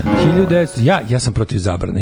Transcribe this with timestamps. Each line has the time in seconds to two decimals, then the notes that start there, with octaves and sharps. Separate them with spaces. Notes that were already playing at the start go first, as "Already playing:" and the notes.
0.06 G#2
0.12 G2
0.18 F3
0.24 F#3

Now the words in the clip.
1900, ja, ja sam protiv zabrane.